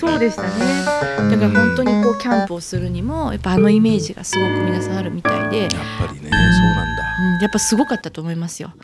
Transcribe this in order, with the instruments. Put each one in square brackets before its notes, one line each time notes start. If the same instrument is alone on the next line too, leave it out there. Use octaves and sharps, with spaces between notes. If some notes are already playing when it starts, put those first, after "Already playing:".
[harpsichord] D#4
G2
F#3
D4
C#3
G#2
B4
G#3
C#5
G3
[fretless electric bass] D1 B2
[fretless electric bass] C3 E3 F3 [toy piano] A4
[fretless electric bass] G2 D#3
[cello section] G#2 A#3 D4 [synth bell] F#4
[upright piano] A2 D4 D6 G#6 D7
[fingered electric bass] A1 G#2 [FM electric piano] A5 G6 [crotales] G#6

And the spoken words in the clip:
そうでしたね。だから本当にこうキャンプをするにもやっぱあのイメージがすごく皆さんあるみたいで。やっぱりね、うん、そうなんだ、うん、やっぱすごかったと思いますよ。